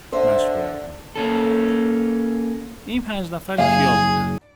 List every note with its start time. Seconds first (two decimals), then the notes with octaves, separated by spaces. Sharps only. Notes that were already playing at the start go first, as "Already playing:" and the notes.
0.12 D3 C5 E5
1.16 A#3 C#4 A4
3.58 F#1 G#4 F5